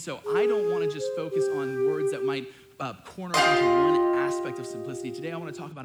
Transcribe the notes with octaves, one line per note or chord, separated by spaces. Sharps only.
G#4
C5
G4
F4 G4 D#5 C6